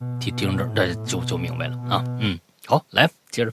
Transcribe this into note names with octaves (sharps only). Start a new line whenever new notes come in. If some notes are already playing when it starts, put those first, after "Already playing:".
Already playing: B2
B2
A2
B2
B2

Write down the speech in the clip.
听听着，这就就明白了啊。嗯，好，来接着。